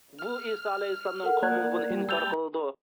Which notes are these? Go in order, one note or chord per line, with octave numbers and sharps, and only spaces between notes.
F6
A4 A#4 F#5
A#3 D5 F#6 G#6
G3
G5 A5 B5 E6 G6 F7